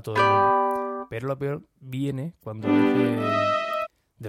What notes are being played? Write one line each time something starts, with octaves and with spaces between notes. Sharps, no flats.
B3 G4 D5
G3 B3 D4 G4
D#5 E5